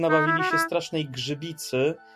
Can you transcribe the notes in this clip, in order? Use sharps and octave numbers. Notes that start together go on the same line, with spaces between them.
D#4
E4
F#4
E4